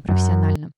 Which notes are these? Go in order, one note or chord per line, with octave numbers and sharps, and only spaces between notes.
F#2